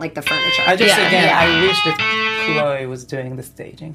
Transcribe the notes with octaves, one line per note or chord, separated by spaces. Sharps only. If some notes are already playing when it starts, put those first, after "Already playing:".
C5
E4 B4
E2 B4
G#4
A3 A4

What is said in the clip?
like the furniture. I just Yeah. again, Yeah. I wish that Khloé was doing the staging.